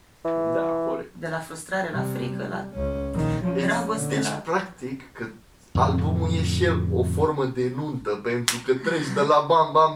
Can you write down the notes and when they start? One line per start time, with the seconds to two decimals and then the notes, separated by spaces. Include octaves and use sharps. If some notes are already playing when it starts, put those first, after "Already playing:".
0.25 E3
1.91 C3 G3
2.30 G3
2.75 C#2 C#4
3.13 A#1 D#3
3.44 F3 C#4
3.92 D3
5.75 F2 A2 D3